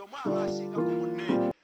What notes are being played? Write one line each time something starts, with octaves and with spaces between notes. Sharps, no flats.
D3 G3 D4 F4
E3 A#3 F4
A#2 G3 C4 F4